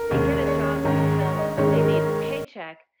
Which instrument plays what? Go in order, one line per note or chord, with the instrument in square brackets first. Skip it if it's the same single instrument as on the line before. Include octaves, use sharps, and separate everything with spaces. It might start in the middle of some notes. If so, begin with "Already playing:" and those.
Already playing: [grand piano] A#4
[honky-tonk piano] D#2 C#3 G#3 C#4
[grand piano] C#5
[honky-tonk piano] G#2 D#3 C#4 G#4
[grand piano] C#5
D#5
[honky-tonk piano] G#2 D#3 G#3 C#4 [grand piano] C#5
[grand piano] A#4
D#5